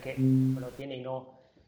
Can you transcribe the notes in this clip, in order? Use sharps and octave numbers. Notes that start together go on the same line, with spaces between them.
C3